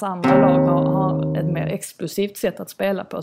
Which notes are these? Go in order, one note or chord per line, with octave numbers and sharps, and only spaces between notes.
D#2 C3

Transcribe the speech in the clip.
andra lag har, har ett mer explosivt sätt att spela på.